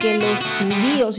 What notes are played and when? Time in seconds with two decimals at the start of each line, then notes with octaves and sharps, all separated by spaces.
0.01 F4
0.21 B3 F#4
0.41 A3 F#4
0.71 G3 G#3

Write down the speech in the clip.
que los judíos